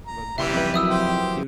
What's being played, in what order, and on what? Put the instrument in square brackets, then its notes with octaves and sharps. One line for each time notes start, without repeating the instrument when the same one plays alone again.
[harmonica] A#5
[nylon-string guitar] C#3 [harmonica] E3 G3 G4 [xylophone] E5 C6
[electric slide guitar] F2 B4
[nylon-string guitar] F#3 A#3 E4 [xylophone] E5 D#6 E6
[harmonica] G4 C5